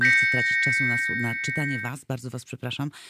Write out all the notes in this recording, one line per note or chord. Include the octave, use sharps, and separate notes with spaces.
G6 A#6 B6 C#7